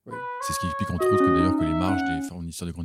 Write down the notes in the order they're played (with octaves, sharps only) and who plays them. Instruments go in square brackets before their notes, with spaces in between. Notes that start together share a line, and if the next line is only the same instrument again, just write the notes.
[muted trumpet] B4
C#5
[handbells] F#4 [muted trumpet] D#5
[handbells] C#4
D#4
[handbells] D#4 [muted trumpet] E5
[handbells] C#4 [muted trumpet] F#5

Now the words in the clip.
C'est ce qui explique entre autres que d'ailleurs que les marges des fournisseurs de grande